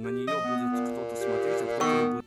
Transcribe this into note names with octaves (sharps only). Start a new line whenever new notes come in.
G4
F3 D#5
B3
A#2
G4
D#3 B3 A#4 C#6